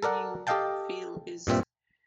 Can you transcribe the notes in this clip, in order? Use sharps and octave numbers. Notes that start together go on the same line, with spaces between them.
A4 A#4 D5 F#5
G4 A4 D#5 F5 G5 A5
G2 A#2 C4 E5